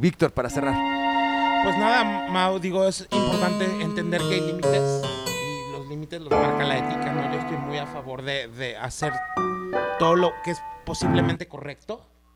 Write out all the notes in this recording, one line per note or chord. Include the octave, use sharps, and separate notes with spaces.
C#4 F5 A#5
B2
G#3
D#3
C#3
C3
B4
D2 E3 B3 A4 D5 F#5 G#5
F#5 D#6 A#6
F#3 D6
B4 D5 G5 G6
C#6 A#6
A5
G1 F2 A2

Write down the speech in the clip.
Víctor, para cerrar. Pues nada, Mau, digo, es importante entender que hay límites y los límites los marca la ética, ¿no? Yo estoy muy a favor de, hacer todo lo que es posiblemente correcto